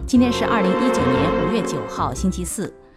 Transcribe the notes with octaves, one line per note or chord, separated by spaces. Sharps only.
F#3 A#3 C#4 F#4 A4 C5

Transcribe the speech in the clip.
今天是二零一九年五月九号，星期四，